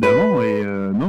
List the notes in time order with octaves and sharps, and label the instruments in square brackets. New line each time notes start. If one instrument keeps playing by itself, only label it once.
[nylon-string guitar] B4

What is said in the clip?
d'avant, et non,